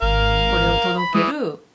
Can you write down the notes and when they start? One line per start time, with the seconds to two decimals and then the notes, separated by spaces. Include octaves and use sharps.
0.02 G#1 A#4 F5
0.98 B5
1.15 E3 G#3 D#6